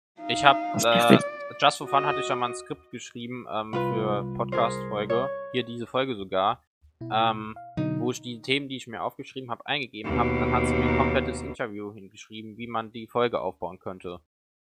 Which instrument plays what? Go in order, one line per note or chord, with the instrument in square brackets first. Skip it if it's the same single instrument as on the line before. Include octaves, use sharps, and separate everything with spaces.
[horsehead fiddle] D#4 F5
D5
F#4 D#5
[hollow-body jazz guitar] C2 F4 B4 [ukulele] B5
[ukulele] G#4 A#4 C5
C#5
[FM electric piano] B2 E4
F5
[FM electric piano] B2 D3 F#3 [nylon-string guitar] D#4
[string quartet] D#2 B2